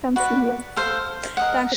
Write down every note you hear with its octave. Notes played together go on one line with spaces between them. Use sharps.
F#4 B4 D5
A4 C5 F5
A#4 D#5 F#5